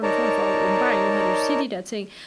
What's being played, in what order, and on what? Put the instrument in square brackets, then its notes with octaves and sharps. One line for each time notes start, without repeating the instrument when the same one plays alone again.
[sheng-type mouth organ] D#4 A#4 C#5 D5 A5 A#5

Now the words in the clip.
en form for åbenbaring, nu har du siger de der ting,